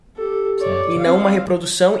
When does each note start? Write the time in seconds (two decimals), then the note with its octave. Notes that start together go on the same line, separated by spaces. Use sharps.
0.16 G4 A4
0.60 C#5 D5
0.99 C4 F5